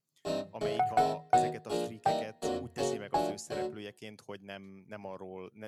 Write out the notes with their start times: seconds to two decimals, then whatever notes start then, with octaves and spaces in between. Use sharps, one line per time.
0.25 G2 E3 G3 C4 D#4
0.61 C#3 E3 G#3
0.79 F#5
0.97 D#3 G#3 C4 E4 A4 F#5
1.33 D#3 F#3 B3 F#5
1.70 F3 A#3 D4 F4 G#4
2.06 E3 G3 A#3 D#4 G5
2.42 F2 D3 F#3 A#3
2.78 C#3 F#3 A#3 C#4 F#4
3.14 F#2 D3 F3 A3 D4 G#5
3.51 D2 D3 F#3